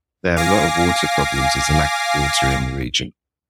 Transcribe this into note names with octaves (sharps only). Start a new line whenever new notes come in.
F5 G#5 D6 A#6 C7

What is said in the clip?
They have a lot of water problems. There's a lack of water in the region.